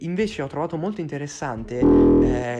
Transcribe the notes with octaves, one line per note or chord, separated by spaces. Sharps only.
E1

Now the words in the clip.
invece ho trovato molto interessante eh,